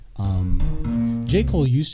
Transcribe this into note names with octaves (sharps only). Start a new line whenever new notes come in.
F#2
D#3
A#2
C2
A#1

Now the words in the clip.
Um, J Cole used